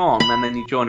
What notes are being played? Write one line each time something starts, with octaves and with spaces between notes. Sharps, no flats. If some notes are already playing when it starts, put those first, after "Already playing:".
B5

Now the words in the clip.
on," and then you join